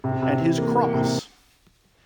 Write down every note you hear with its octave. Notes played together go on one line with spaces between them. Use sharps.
C3
C3
E3
A#3
A#3
C3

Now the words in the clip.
and his cross.